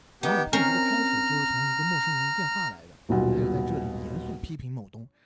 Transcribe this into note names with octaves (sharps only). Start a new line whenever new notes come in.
B3 D#4 G4
C4 C#4 A#4 A#5 F6
D#1 B1 B2 F4